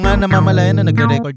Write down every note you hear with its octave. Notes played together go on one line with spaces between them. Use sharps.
G#1 G3 A#3
A2 D#3 A3
A#3